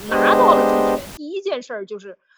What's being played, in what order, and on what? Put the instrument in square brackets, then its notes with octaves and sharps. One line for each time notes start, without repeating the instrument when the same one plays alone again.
[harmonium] G#3 B3 D4 G4 C5 D#5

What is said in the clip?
拿到了政权，第一件事儿就是，